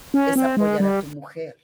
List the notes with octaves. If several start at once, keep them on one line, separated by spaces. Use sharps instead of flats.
C#4
C4
G#3
G3